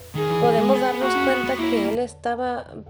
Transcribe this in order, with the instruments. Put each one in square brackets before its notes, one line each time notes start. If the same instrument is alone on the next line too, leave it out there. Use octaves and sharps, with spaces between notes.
[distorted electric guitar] D#3 [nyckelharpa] G#4
[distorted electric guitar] E3
E3
G#3
B3
[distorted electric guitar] A#3 [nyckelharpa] F#4
[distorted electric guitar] C#4
B3
B3
[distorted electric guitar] A#3 [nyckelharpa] E4